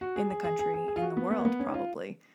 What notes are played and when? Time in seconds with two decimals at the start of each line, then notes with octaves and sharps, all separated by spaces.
0.01 F#4
0.16 G#4
0.30 G#4
0.44 G#4
0.59 G#4
0.74 G#4
0.88 G#4
0.96 F4
1.02 F#4
1.17 B3
1.30 B3
1.38 A#3
1.45 B3
1.60 C#4
1.67 D#4
1.74 F4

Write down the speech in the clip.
in the country, in the world, probably.